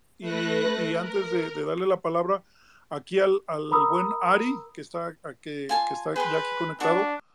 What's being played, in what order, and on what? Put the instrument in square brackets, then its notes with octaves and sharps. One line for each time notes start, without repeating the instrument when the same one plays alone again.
[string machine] A3 B4 F#6 A#6
A#4
[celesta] A#4 A#5 B5 D#6 E6
[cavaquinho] F4 G#5 A5
[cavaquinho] G#4 G5 C6 [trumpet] B4
[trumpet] D4 [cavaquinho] F#4 A5 C#6